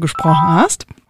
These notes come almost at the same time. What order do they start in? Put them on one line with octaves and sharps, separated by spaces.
E6 G5 B5 G6 D#6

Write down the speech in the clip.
gesprochen hast,